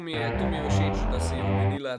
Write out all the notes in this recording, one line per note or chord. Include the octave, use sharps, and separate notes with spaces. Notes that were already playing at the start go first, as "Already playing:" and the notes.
A#2
C2
C2
G2
F1
E2
G2